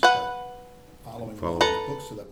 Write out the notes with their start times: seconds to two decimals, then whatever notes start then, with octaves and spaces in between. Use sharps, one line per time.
0.03 B4 F#5
1.61 A4 B4 A#5